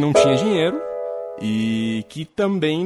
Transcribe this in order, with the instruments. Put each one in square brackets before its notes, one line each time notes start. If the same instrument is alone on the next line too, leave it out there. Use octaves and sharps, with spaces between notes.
[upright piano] G#4 B4 D5 E5 E6